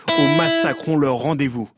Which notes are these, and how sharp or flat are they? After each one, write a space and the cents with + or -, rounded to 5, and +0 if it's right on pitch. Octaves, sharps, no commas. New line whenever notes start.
E4 +5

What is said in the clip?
au massacre ont leur rendez-vous.